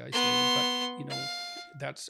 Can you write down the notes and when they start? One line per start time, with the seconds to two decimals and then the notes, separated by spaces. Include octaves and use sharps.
0.12 B3 C6
1.10 F5